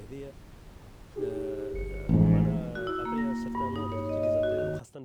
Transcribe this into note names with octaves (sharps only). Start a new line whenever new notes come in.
D#4 G4 G#4
G1 C#7
A1 G#2 E3 F3
F#4
E4
A#3
A#6
G2
D#4
C#5
D#5
D#5
F#4
D#3